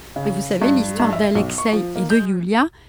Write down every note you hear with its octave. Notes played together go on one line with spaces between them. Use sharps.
C#3
G2
G2
E5
B1
C#6
F3
A#3
G6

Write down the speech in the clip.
Et vous savez, l'histoire d'Alexei et de Yulia,